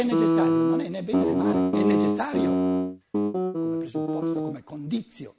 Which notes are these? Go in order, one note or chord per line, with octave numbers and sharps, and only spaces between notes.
E3
F#2
E2
F#2
G#2
F#2
G#2
F#2
G#2
F#3
E3
D#3
D#3
E3
D#3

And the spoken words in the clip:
è necessario non è né bene né male, è necessario come presupposto, come condizio